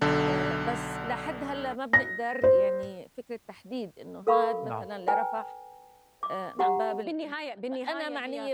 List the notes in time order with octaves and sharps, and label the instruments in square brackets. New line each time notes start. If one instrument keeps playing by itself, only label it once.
[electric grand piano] B1 D3 A4
[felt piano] A#6
C5
[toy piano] A4 A#4 F5 B5 C#6
B4 G5 G#5 A#5
D6
G4 F#5 A#5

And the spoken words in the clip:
آه، بس لحد هلأ ما بنقدر يعني فكرة تحديد إنه مم. هاد نعم. مثلا لرفح آه، نعم من باب ال- بالنهايه بالنهاية أنا هي معنيه.